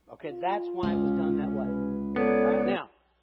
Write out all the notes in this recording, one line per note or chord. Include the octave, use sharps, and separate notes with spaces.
F4
C#2 C3 C#4
B4
B3 A4 A#4 C#5 D5